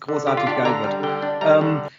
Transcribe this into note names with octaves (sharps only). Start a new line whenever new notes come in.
D3
D3 G4
F4
D4 G4
D3 A#5
G3
D3 G5
D4
G3 A#5
D3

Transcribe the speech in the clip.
großartig geil wird. Ähm,